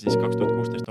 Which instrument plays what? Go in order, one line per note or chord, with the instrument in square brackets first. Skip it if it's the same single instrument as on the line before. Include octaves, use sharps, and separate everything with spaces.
[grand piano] A#2 F#3 A#3 C#4 A#4
A#4